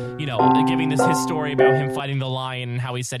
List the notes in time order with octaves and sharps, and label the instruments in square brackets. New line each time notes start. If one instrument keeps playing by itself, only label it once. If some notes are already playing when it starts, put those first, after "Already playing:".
Already playing: [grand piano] B2 [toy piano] B4
[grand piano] C3 [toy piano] B4 F#5 A5 C6
[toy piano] B4 F#5 A5 C6
G4 C5 E5 G5